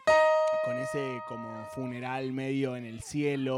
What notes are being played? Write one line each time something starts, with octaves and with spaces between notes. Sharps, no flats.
D#5 A#5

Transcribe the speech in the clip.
con ese como funeral medio en el cielo.